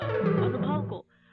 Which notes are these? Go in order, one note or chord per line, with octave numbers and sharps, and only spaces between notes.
A2 C#5
A4
B4
E3 G3 G4
A2 F#4
E3 G3
A2